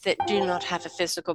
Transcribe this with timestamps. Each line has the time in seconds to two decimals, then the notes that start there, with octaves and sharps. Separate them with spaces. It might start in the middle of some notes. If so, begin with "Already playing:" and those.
0.20 G5
0.25 F4
0.30 G4
0.35 C5
0.41 G5